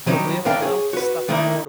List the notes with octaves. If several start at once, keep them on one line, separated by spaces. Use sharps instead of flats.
D#3 F#3 G3 D4 D#4
A2 D3 A#4 F5 G5 A5
G#4 C#5
F#4 B4
D3 D#3 A3 A#3 D#4 E4